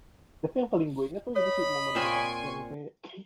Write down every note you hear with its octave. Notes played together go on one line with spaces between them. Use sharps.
C#5 D#5 B5
A#2 C4 D5 G#5 C6 C#6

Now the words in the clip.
tapi yang paling gue ingat tuh ini sih momen-momen yang kayak